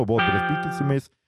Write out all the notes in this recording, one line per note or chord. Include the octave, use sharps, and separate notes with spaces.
F3 G4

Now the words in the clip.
obot brez pikic vmes.